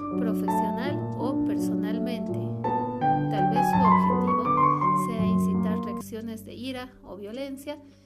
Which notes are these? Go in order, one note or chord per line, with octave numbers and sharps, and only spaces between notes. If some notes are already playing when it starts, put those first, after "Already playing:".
Already playing: D4 D6
F#3
A3 A5
A#2
D4
F#3
A3
A#2
B3 A5
D3 G5
F#3 G5
G#5
F#2 A5
C6
B5
B3
C#6
D3 D6
C6
C#6
F#3 C6
F#2
A#3